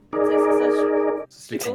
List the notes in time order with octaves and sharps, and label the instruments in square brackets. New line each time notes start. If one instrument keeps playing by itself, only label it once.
[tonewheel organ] D#4 G#4 A#4 D5